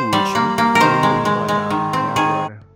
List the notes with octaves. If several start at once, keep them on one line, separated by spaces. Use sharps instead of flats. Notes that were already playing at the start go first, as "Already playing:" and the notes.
Already playing: C5
G3
A#3
A#3
A#4
D#3 C5
G#3
G#3
G#3
D#3
C4
D#3 G#4